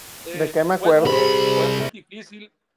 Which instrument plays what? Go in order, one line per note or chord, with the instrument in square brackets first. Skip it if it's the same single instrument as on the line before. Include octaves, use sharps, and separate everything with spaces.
[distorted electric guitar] C2 B5 [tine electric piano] G4 G#4 C5